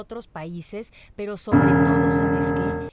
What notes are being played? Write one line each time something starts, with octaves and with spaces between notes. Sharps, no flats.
E1 C#3